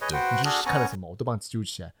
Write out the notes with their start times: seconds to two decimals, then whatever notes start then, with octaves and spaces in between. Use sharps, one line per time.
0.01 G#4 B4 C#5 D#5
0.13 F#4 B4 C5 F#5 G5
0.45 D4 F#4 G#4 A4 F6 F#6
0.66 B3 C#4 G#5 A#5 C#6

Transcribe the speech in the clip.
对，你去看了什么，我都帮你记录起来。